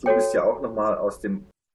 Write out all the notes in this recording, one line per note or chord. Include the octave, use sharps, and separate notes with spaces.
F#4 A4 C#5 G5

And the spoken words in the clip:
du bist ja auch nochmal aus dem